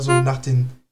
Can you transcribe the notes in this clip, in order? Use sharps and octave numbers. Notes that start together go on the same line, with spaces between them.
F4